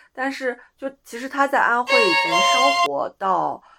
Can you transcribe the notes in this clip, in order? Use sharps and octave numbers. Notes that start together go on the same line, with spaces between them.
C#5 A#5
F5 C6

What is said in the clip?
但是就其实他在安徽已经生活到